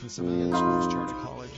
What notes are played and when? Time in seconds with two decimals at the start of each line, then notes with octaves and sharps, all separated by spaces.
0.19 F2
0.52 D#4 F4 B5